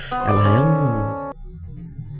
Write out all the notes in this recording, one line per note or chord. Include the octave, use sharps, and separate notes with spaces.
B3
C5
D5
A4
C#4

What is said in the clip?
ela é um